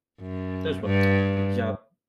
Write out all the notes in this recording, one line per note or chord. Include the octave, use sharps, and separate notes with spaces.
F#2
G2